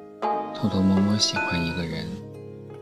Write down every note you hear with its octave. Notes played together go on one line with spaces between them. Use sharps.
A3 A#3 F#4 A4 D#5 G#5
E4
G4 C#5
D4 D#4 A5 F#6 D#7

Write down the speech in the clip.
偷偷摸摸喜欢一个人，